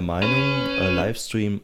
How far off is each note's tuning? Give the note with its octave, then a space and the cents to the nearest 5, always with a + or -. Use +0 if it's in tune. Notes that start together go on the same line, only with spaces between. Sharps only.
C#4 +0 B4 +30